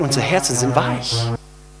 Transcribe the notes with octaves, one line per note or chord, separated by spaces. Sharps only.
C#3
B2
A#2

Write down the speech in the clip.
unsere Herzen sind weich.